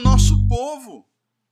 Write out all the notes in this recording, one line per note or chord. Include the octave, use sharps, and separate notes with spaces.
G1